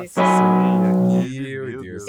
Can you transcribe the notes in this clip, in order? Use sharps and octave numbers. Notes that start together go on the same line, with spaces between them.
B1 F#3 A#4 C#5 G#5 B5